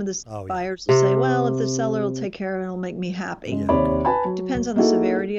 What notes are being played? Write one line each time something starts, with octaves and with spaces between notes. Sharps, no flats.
C3
C#3 G#3
D#2 C3 C4 C#5 D5 B5
B4 G#5 A5 B5
F#3
A#3 D#4 E4 F#4 G#4 A4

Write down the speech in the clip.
of the oh, buyers yeah. will say, well, if the seller will take care of it, it'll make me happy. Yeah, okay. Depends on the severity